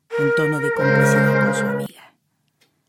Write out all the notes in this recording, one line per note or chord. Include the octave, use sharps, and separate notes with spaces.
A#4
C#3 G#3 C5